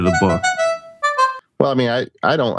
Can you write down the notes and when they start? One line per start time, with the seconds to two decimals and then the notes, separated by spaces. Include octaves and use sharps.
0.05 E5
0.13 F#5
0.29 E5
0.43 F#5
0.58 E5
1.03 D5
1.18 C5